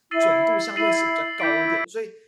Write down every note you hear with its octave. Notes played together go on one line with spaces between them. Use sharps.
E4 E6 A6 C7 D#7 F#7
E4 E6 A6 C7 D#7 F#7
E4 D6 G6 B6 D7